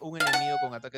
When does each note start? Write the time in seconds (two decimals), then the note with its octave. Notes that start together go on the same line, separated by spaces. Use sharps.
0.20 F5
0.27 A5
0.33 F#5